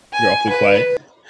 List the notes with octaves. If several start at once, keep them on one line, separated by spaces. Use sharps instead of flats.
G#5
B4